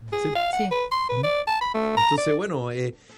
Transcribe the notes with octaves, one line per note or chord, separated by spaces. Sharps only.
G#4
F5
F#5
B4
C6
B4
D5
A5
B5
A3
A#5
D5